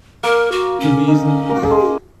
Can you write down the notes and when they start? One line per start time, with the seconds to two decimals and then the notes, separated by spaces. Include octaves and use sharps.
0.23 A#3 A#4
0.52 F#4
0.80 C#4
1.08 D#4
1.49 A#3 A#4
1.71 G#3 G#4